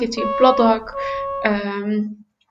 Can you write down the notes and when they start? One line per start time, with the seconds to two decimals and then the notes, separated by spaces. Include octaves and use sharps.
0.18 C#5
0.95 C#5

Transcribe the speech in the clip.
Heeft hij een platdak? Um,